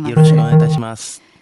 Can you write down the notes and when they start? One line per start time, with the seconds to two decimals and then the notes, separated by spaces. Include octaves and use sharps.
0.16 D#3
0.52 D#3